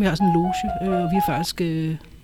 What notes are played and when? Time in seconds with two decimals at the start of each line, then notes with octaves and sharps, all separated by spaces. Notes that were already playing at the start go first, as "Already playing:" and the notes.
0.20 G#5
0.44 F#5
0.67 F5
0.87 D5
0.91 F5
1.14 G#5
1.27 G#5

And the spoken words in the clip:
Vi har sådan en loge, øh, og vi er faktisk, øh,